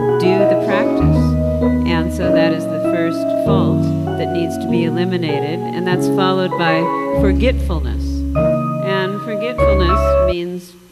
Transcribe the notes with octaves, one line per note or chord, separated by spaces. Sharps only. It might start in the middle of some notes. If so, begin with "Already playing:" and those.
Already playing: B2 A#3 D#4 G#4 G#5 B5
F#4 F#5
E4 E5
D#4 D#5
C#4 C#5
D#4 D#5
D#2 D#3 A#3 D#4 D#5
B3 B4
B3 B4
A#2 F#3 C#4 D#4 E4 D#5
E4 E5
F#2 D#3 F#3 A#3 C#4
F#4 F#5
B2 F#3 A#3
G#4 G#5
C#3 G#3 C#4 E4
B4 B5
C#5 C#6
B4 B5
C#2 C#3 E3 G#3 C#4
C#3 E3 A#3 D#4 D#5 D#6
C#2 C#3 G#3 D#4 C#5 C#6
E5 E6